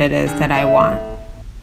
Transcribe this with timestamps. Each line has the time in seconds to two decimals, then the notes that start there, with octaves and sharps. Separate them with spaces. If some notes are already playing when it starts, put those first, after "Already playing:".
0.26 D#3 D4 G#4
0.54 F2 A2 A3 E5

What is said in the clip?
it is that I want